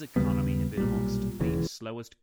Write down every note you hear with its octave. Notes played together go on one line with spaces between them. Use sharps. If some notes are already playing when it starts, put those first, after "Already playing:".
D#2 C#3 G3 B3
B1 A#2 G3
E1 D#2 C#3 E3